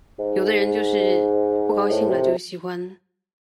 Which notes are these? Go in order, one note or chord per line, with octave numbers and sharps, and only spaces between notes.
G#2
A2
C3